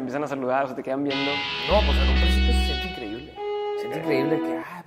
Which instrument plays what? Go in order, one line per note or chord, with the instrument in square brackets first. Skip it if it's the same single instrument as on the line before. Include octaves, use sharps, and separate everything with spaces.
[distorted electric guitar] G#4 B4
[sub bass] C2 [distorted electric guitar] F#3 B3
[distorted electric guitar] F#4
[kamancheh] G#4
B3 E4